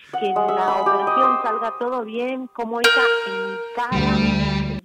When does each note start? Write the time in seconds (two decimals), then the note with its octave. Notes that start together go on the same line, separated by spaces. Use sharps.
0.13 F#5
0.36 G#3
0.48 E5
0.68 B5
0.86 G4
1.07 D#5
1.23 C5
2.84 A#4 G6
3.92 D2 G3